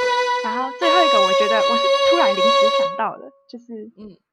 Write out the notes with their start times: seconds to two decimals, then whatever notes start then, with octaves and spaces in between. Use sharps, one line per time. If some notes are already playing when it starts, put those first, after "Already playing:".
Already playing: B4
0.83 C#5
1.60 C#5
2.37 C#5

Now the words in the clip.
对，然后最后一个我觉得我是突然临时想到的，就是嗯。